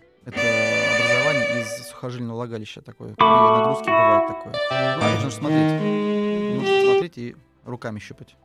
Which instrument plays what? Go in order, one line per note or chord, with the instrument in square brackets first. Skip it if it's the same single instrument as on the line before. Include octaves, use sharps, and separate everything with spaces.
[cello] B3 D5
[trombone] A3 [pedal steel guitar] F#4 B5 D6
[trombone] E4 [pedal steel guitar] F#4
[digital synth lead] D5
[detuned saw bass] C3 [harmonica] E5 G5
[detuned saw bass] A2 [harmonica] A#3 B3 D#4 [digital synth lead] D6
[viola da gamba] D#3
G#3
G4